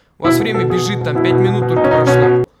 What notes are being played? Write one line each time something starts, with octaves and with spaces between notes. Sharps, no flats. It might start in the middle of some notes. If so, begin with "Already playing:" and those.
B2 E4
B2
B2 A4
B2 G#4
B2
B2
B2 E4
B2
B2
B2
B2 D#4
C#4
B2 D#4
B2 C#4
B2